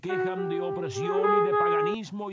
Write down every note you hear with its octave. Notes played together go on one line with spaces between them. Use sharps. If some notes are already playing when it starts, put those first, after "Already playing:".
F#4
G4
G4
G#4
G4
A4
G#4
G#4